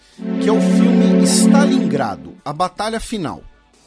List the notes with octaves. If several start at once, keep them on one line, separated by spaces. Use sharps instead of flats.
F#3 A3 C4